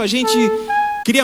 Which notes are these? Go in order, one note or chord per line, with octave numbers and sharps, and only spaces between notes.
A4
G#5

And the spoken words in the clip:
a gente cria